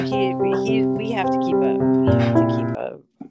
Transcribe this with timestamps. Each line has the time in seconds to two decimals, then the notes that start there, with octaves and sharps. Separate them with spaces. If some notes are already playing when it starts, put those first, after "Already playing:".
Already playing: C3
0.12 C4
0.40 G3
0.68 C3
0.95 C3
1.24 C4
1.52 G3
1.80 C3
2.07 A#2
2.35 E4